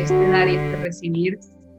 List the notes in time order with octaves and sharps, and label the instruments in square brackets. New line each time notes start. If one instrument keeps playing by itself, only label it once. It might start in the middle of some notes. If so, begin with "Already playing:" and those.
Already playing: [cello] D3
[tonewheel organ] F#4